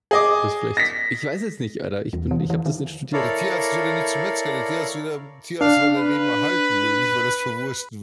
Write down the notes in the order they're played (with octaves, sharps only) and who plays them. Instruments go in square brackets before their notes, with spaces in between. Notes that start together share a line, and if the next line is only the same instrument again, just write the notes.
[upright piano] G#4 D#5 D6
A#6 B6
[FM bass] E2
E3
E3
D#3
[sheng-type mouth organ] E4 A4 A#4 C#5 D5 F5
[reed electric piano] D4 [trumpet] F5
[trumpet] B4